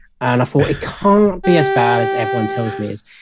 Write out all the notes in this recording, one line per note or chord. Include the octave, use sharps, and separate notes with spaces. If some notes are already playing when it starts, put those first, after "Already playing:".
G4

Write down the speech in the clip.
And I thought it can't be as bad as everyone tells me it is.